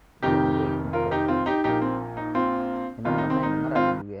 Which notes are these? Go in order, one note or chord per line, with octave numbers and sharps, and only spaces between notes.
F1 F2 C3 D#3 D#4 G4
F4 A#4
D#4 G4
C4 F4
D#4 G4
A#1 A#2 A#3 D#4 G4
C4
D#4
C4 F4
C2 C3 D#3 F4
D#4
C4
D#4
C4 F4